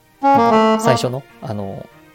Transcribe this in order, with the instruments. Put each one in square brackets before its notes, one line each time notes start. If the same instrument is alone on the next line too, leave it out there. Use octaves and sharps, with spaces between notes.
[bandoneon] C#4
A#3
A3
A#3